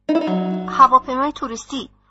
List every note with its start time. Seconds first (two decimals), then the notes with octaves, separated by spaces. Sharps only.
0.09 D#4
0.15 E4
0.21 D#4
0.27 F#3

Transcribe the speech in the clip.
هواپیمای توریستی